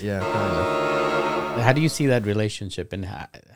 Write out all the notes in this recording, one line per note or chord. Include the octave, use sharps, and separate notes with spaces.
D2 D#3 D#4 F4 C#5 E5